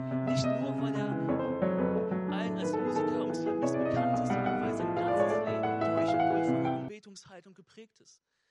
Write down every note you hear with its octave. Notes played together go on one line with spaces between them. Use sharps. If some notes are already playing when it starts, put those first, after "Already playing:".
Already playing: C3
C3
C3 E5
C3 D#5
C#3
C#3
G#3
E3
F2 C#5
C5
F2
F#3 C#5
F2 B4
A3
F#3
D4
A2
D#3 B4
A4
B3
G#4
D#3 A4
B3
E3
E3 G#4
C3 C#5
D5
C3
D#5
B2 F5
B1
G3 F#5
B1 F#5
A2
F3
F3 F5
D5
G#3
C#5
A3 D5
A2 E5
A2 F#5
E3 E5
E3 E5
F5
E3
F#5
E3
C3
G5